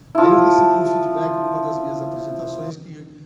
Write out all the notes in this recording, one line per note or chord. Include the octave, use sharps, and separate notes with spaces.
F3 E4